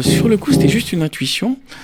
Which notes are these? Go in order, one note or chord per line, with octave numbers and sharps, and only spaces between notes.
E2 C#3 G3
E2 C#3 G3